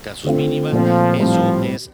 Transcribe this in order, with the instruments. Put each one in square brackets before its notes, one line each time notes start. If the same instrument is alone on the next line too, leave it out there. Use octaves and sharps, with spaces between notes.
[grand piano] D3 A3 C4 F4
[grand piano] A#2 A3 C4 [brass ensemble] F3
[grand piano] A2 G3 C4 [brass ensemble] F3